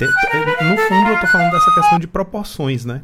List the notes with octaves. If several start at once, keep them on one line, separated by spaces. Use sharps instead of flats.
F#6
G5
A#4
B4
F5
A4
A#5
F4
F#6
F5
D#6
G#5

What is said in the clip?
no fundo eu tô falando dessa questão de proporções, né?